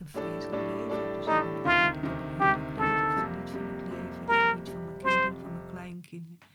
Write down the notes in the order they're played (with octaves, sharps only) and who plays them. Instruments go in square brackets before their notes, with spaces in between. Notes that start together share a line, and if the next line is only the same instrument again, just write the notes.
[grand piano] A2 G3 D4 A4 D5
A2 G3 D4 A4 D5
A2 G3 D4 A4 D5
[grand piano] A2 G3 D4 A4 D5 [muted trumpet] D#4
[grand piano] D2 C3 D#3 [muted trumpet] F4
[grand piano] D2 C3 D#3
[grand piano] D2 C3 D#3 [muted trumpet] G4
[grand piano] D2 C3 D#3 [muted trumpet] A4
[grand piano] F2 C3 G3 A#3
F2 C3 G3 A#3
F2 C3 G3 A#3
[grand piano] F2 C3 G3 A#3 [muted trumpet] A#4
[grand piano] F2 C3 G3
[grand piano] F2 C3 G3 [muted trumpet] C5
[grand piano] F2 C3 G3